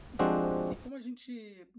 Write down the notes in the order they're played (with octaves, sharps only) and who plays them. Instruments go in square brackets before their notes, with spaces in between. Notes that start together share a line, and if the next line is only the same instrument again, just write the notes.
[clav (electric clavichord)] F3 G#3 C4 D4 F#4 G4